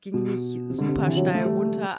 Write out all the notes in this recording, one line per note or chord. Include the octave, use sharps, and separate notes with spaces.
B2
C3
D3
C3
D3
E3
F#3
A3
G3